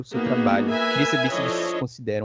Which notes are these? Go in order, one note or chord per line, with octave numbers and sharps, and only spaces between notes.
A#3 B3 D#4 F#4 G#4
A#4 B4 E5 G#5
F3 D4 E4 A4 C#5 D#5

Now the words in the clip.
o seu trabalho. Queria saber se você se considera